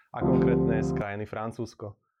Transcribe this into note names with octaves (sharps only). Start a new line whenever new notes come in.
D2 C3 F3 G3 F4